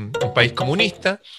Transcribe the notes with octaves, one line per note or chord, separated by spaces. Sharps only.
A#4
F#3 B4
A#2
F#3
F3